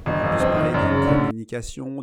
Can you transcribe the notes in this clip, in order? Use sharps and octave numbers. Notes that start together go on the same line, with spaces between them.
G1 D#5
F2
C4
D#3
F#2 D5
C#3
D3 D5